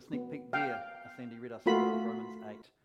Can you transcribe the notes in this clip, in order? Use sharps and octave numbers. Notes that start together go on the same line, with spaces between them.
B3
F5 G5
A3 A#3 F4 F#4 B5